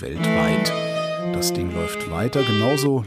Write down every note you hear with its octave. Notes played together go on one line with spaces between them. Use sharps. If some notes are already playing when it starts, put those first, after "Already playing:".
E3 A3
D#5
F3
G#3
G4